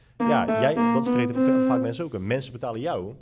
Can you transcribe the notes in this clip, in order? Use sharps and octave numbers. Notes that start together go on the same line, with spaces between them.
A#3
A3
A#3
B3
C4